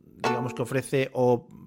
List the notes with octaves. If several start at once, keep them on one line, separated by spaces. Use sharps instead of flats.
A#3 F#4 A4